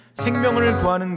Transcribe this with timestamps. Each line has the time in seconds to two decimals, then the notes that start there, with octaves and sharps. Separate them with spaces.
0.19 G#2 C#3
0.35 C#4
0.51 F#2 C#3
0.67 B3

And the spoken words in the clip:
생명을 구하는